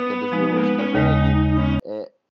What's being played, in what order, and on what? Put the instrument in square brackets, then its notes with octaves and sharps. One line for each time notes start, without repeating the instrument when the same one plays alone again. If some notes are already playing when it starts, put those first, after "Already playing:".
Already playing: [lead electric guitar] B3
[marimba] F3 G#3 D#4
[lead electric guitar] A#3
B3
C#4
[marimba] D#2 C#3 G#3 [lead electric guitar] D#4
[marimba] A#2 G#3 B3 [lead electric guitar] C#4